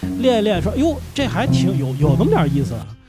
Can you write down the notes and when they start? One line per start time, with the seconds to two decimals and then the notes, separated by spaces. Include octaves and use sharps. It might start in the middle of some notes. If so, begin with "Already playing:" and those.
0.03 F#2
0.54 E1
1.19 D#1
1.47 C3 F3 A#3 C4
1.70 C3
2.02 C2 E3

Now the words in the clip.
练一练，说哟，这还挺有有那么点意思了。